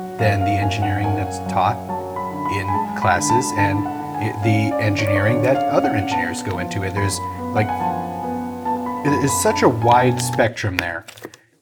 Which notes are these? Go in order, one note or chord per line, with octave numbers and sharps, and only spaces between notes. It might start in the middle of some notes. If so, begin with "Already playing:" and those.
Already playing: F#3 F#4
F#2 F5
F5
F#2 G#5
F#5
F#2 G#5
F#3
F#3 A5
B5
D3
B5
G#5
G#3 A5
B5
D3
A5
D3 A5
F#5
D3
G#5
C#4 F5
D5
D3
C#5
D5
C#5
D3 D5
F5
C#4
F#5
B3 A5
F3
F#2 B5
B3
F#5
G#5
F3 A5
B3
B3 A5
B5
F#2 B5
B5
D4 A5
G#5
B2 A5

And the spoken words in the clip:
than the engineering that's taught in classes and the engineering that other engineers go into. And there's like it is such a wide spectrum there